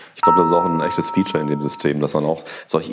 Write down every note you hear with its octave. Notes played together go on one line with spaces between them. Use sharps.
A#5 E6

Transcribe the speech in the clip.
Ich glaube, das ist auch ein echtes Feature in dem System, dass man auch, solche